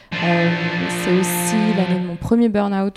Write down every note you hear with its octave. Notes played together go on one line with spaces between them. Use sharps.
F3 D4